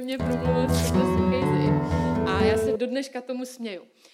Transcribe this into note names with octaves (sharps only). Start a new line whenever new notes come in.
E2
E2
E2
F#3
F#3
D3
E2
E2
A3
A3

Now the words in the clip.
mně promluvil skrze suchý zip. A já se do dneška tomu směju.